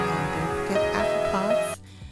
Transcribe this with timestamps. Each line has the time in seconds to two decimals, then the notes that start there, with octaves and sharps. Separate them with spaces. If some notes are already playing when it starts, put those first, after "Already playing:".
Already playing: E2 C#3 F#3 G#4
0.75 D#5
1.00 E5
1.25 E5
1.50 D#5